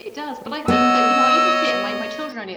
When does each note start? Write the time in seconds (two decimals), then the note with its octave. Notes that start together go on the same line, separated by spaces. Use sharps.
0.68 B3 C#5 D#5 E6